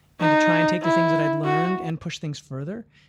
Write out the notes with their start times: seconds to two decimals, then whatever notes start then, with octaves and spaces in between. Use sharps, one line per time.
0.20 D#4
0.82 E4
1.44 F#4